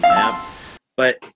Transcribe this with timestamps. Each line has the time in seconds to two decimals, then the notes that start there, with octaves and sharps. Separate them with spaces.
0.03 F5
0.10 E6
0.16 A5
0.23 C6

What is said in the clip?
map, but